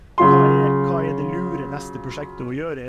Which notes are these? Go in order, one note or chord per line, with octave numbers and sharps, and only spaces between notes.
C#3 F#3 F4 C6